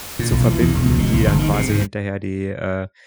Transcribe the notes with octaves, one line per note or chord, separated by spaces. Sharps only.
A#2
B1
E3
E2
E1
C#2
B2
B1
G1
D#3
C3
G#2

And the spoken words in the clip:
zu verbinden, die dann quasi hinterher die, äh,